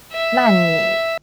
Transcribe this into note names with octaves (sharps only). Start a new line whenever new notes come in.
E5